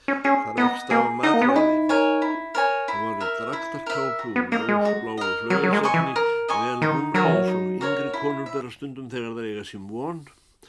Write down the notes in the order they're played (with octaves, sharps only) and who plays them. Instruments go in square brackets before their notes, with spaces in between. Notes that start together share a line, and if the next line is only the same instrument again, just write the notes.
[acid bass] C#4
[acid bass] C#4 [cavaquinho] G#4
[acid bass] B3 [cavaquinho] D#5 F#5 A#5
[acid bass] A#3 [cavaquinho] G#4
[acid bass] D#4 [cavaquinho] D#5 F#5 A#5
[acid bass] A#3
B3
C#4
[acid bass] D#4 [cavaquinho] E4
[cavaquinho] A#4 C#5 G#5
E4
A#4 C#5 G#5
E4
A#4 E5
E4
A#4 E5
F#4
[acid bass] B3
[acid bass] A#3 [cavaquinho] A#4 D#5
[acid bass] G#3
[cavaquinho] F#4
A#4 D#5
[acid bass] F#3 [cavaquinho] A#4
[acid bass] F#3
G#3
[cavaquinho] D#5 G#5 C#6
[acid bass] E3
[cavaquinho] A#4
D#5 G#5 C#6
[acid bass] D#3 [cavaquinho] D#4
[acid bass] F#3 [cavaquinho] F#4 A#4 C#5
[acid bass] E3
F#3
[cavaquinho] D#4
F#4 A#4 C#5
E4
E5